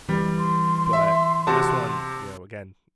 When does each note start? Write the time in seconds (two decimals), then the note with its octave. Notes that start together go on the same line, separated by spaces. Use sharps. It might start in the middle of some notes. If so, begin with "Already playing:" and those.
0.09 E3 G3
0.39 C6
0.93 E5
1.47 C3 F#4 A5